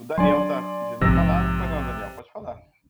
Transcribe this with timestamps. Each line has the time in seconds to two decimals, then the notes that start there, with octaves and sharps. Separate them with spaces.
0.18 F#3 D4 D5 G#5 C6
1.01 A#1 G#2 C3 F3 E6 A#6